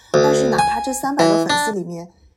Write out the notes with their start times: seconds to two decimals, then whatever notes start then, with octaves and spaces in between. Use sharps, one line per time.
0.14 D2
0.59 G#5
1.19 E3
1.50 D4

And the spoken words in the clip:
但是哪怕这三百个粉丝里面